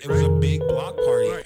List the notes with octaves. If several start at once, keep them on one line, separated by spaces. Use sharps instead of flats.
F2 C3 D#3 G#4 A#4
B4
A#4 C5
A4 B4